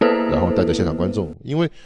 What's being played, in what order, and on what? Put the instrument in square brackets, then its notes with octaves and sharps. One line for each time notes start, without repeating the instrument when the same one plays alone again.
[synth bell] A#3 B3 E4 A4 B4 C5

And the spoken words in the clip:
然后带着现场观众，因为